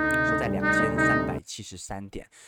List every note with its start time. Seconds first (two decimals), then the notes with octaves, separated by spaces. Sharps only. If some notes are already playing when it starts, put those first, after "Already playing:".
Already playing: D2 D#4
0.10 C3
0.28 D2
0.45 G3
0.62 G3 D#4
0.79 D2
0.96 C3 D#4
1.14 C3